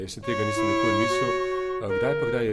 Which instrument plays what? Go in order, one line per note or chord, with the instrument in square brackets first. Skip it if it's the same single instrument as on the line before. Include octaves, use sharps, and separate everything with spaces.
[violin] C#5
[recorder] E4
F#4
A#4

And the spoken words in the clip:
Jaz tega nisem nikoli mislil. Kdaj pa kdaj je